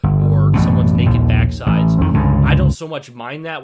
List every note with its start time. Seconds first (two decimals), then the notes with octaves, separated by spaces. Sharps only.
0.03 G1
0.53 A1 F#2 B2
1.06 A#1 D#2
1.66 A1
2.01 F2 D#3
2.14 C#2 G2 D3